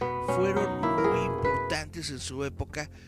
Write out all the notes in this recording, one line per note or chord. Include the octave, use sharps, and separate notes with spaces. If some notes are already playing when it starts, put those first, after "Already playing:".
B2 B3
B2 C#4
F#3 D#4
A#3 E4
A#4
G#4
B2
B2
B4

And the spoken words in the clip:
fueron muy importantes en su época,